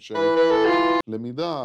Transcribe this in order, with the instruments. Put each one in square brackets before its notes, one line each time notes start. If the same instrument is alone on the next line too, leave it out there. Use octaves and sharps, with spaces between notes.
[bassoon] E3 [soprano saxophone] B4
[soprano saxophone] B4
A4
F4